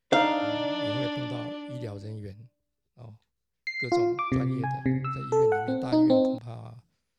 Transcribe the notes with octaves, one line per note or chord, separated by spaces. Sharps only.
D4 D#4 F5
C7
F4
D6
C3
G#5
C3
E6
A4
F#5
C4
D#4
C4